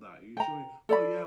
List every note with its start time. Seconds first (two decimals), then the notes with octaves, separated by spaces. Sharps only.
0.37 G5 A#5
0.89 A4 D5 B5